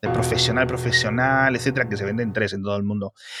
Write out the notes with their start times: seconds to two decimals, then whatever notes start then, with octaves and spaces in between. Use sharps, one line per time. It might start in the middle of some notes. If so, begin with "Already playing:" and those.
0.06 E1 B2 F4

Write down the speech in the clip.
De profesional, profesional, etcétera, que se venden tres en todo el mundo.